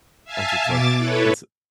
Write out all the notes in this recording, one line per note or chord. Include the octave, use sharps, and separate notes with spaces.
E5 F5 G#5 A5
B2 D6 A6
E4 A4 B4 C#5